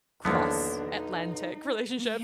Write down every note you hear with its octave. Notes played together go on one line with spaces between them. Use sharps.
B1 E2 D3 D#3 F3 A#3 B3 D4
D#4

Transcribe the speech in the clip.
cross Atlantic relationship.